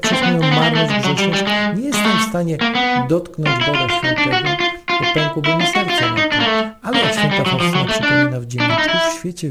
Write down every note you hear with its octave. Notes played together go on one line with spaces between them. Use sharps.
A3
C4
B3
C4
B3
A#3
A3
G#3
F#3
G3
G3
G#3
G#3
A3
A#3
B3
F4
E4
F4
F4
D#4
D4
F#4
F4
F4
F4
F4
E4
E4
F4
F#4
F4
D#4
E4
D#4
D4
A#3
A3
A#3
A3
G#3
G3
F#3
F3
F#3
A3
D4
D4
E4
D#4
E4